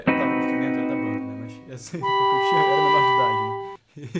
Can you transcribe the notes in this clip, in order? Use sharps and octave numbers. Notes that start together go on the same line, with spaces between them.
C4 D#4 F#4 B4
G4 B5